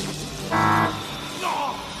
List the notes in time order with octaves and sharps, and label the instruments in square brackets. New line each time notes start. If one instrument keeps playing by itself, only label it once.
[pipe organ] G#2 D#3 A3 E4